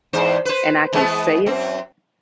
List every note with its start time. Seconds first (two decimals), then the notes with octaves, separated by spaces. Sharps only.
0.13 E2 G#2 C5
0.45 B4 C5
0.92 E3 G#3 B3
1.46 F#2 C4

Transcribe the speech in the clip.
and I can say it